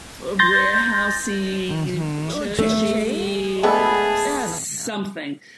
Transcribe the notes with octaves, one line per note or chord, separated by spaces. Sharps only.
C6 G6 A6 A#6
A3
G#3 A3 B3 D4 G#4 A5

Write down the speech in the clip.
warehousey, Oh, j- churchy, know. something.